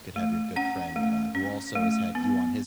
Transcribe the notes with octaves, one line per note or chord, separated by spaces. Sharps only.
A3
C#4 F#5
A3
C#4
A3
B3